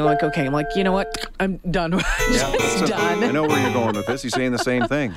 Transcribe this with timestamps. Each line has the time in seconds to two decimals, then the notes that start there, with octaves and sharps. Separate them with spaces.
0.04 A4 F5 G6
2.19 A4 B4 E5
2.40 F#3 C#4 D#4
2.59 G3 A3 A#3 D4 E4 F#4
2.97 G#3 A3 E4
3.49 G#2 F#4 G4 G#5 B5 D#6
3.94 C#5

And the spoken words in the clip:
I'm like, okay, I'm like, you know what? I'm done. yeah, that's enough. done. I know where you're going with this. He's saying the same thing.